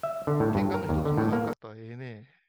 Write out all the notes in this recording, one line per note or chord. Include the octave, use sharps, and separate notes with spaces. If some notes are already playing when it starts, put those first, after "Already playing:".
E5
D3
A2
G2
A#4
D#2
D3
A2
A#3